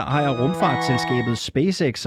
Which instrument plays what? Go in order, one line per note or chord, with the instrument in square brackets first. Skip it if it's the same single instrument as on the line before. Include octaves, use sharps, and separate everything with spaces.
[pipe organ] E3 [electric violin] D#6
[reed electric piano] F#5 A#5 B5 [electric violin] C#6 A#6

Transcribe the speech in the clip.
ejer rumfartsselskabet SpaceX